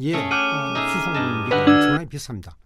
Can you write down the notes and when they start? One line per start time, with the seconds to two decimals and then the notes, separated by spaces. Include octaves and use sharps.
0.13 A3 C#4 G#4
0.31 F#5 G5 D6 F6 D#7
0.75 D#4 G#4 E5
1.14 G2 D#5 A5
1.51 D3 F#4 B4 D#5 F#5
1.67 D4 E6 G#6